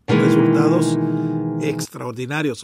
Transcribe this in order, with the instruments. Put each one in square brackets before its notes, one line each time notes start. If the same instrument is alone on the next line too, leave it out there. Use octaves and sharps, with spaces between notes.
[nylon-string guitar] B2 D#3 E3 G#3 A#3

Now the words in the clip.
resultados extraordinarios.